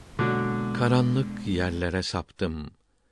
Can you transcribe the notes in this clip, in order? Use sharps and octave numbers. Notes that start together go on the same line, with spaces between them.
B2 D3 F#3 G#3 A#3 D4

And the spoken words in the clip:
Karanlık yerlere saptım,